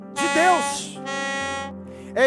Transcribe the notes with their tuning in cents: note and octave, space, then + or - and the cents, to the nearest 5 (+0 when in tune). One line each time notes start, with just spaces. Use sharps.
C#4 +25
C#4 -20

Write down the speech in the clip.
Deus. É